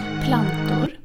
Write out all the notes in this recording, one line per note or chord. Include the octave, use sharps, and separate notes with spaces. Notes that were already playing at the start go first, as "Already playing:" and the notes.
Already playing: G#2 D#3 F#5